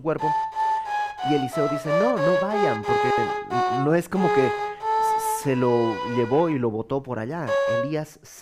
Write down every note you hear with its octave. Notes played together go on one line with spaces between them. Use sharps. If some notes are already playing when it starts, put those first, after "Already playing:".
A5
A5
G#5
F#5
E5
D5
C#5
G#4
G#4
F#4
G#4
A4
B4
C#5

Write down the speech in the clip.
cuerpo. Y Eliseo dice, no, no vayan, porque no es como que se lo llevó y lo botó por allá. Elías,